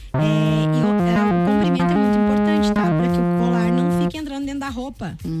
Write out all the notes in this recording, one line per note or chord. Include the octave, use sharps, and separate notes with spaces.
C3
D#3
G#3
F3
G#3
F3
G#3
F3
F3
G#3
G#3
F3
D#3
F3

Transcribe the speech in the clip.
É, e o, é, o comprimento é muito importante, tá? Para que o colar não fique entrando dentro da roupa.